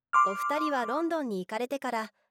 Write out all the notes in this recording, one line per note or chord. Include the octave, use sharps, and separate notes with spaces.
C6 D6 F6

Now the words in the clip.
お二人はロンドンに行かれてから